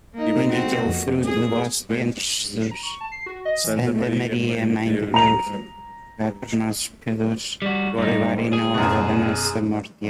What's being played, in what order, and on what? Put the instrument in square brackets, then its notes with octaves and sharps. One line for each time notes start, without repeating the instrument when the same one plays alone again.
[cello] A#3 D#4
C4 F#4
F2
G#4
[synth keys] A#5
C#6
A5
C7
F#4
D#5
E3
A#2
[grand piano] A#5 F7
[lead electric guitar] G3 F#4
G2 D#4
G#4
[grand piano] F#2 B2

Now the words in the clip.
e bendito é o fruto do vosso ventre, Jesus. Santa Maria, Mãe de Deus, rogai por nós pecadores, agora, e na hora da nossa morte.